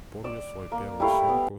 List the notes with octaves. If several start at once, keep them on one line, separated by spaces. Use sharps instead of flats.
D5 E6
A#3
G3 A3 E4 F5
B3